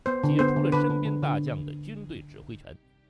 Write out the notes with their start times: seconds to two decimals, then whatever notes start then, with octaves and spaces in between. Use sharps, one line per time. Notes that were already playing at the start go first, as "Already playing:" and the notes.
0.06 B3 C5
0.24 D3
0.39 B3 C5
0.56 D3
0.72 D3 B4
0.90 D3
1.06 D3
1.22 D3